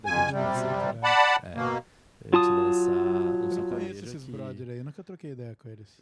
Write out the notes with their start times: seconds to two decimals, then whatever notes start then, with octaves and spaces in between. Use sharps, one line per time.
0.06 F2 G#5
0.32 C3 G3
1.04 D5 F#5 A5 B5
1.55 B2 A#3
2.33 F#3 F4 A5 D#6